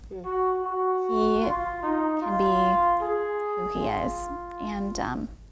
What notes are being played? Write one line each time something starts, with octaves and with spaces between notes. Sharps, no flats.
F#4
F#4
F4
D#4
F4
G#4
F4